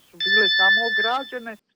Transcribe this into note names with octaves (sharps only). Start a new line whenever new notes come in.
A6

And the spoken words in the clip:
su bile samo ograđene